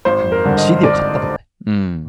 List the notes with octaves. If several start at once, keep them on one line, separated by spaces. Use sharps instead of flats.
G#1 C5
A#4
G2 D3
D#5
G#1 D5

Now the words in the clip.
あの、CD を買ったとかね、うん。